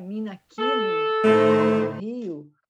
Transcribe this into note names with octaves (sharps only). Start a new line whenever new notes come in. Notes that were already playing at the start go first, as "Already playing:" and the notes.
A4
A2 D#3 A3 C5